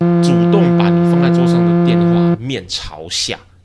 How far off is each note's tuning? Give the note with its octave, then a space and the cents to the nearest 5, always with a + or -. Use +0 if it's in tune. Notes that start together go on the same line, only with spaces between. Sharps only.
F3 -25